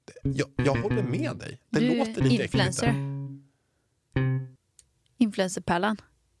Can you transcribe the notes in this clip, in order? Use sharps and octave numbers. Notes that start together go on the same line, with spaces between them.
C#3
B2
A#2
B2
C3
C3
C#3
C3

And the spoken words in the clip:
jag, jag håller med dig. Det du låter lite influencer. äckligt. Influencerpärlan.